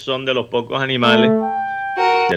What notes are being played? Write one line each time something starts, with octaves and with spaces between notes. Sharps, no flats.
A3
G5
F#4 A#4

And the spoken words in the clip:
son de los pocos animales, de